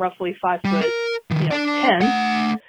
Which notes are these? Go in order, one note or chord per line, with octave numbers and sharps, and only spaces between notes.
G3
A#4
D#3 F3
D4 D5
A3 F#5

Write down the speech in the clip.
roughly five foot, you know, ten,